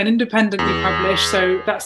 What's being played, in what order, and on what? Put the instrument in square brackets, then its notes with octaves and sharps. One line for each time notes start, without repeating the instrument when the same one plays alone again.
[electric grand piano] E2